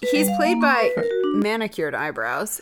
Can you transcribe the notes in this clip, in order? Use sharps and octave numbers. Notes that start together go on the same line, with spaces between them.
B4
G3
F5
A#3
C#6
B4
A#4
F#4
D4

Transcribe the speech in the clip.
He's played by manicured eyebrows.